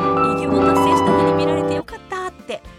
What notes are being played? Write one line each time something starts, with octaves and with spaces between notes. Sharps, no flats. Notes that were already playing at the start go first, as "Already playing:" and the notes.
Already playing: F#2 E3 G3 D6
E6
F#2 E3 G3
E6
B5
B5
G2 E3 G3